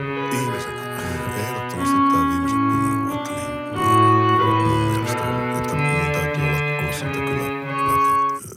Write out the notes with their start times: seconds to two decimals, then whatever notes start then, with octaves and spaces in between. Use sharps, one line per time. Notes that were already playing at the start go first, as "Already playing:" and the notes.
Already playing: C#3
0.15 B4
0.47 B2 G#4
1.12 B3
1.77 C#4
2.43 A2 C#4
3.09 B2 D4
3.73 A2 F#4
4.39 A2 B4
5.04 B2 A4
5.70 D3
6.35 D3
7.01 C#3
7.66 C#3 C#5